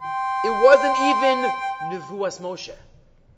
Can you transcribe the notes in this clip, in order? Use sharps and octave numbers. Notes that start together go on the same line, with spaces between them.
G5 C6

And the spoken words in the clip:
It wasn't even nevuas Moshe.